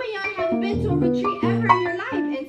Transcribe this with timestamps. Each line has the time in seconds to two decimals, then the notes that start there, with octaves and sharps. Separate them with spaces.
0.24 D7
0.38 E5
0.52 A#3
0.73 E1
0.89 D3
1.02 B3
1.25 D6
1.43 A#2
1.69 B5
1.86 A6
2.12 D4